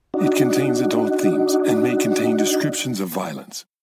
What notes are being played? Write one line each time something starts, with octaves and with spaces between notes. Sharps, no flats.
D4 D#4 F#4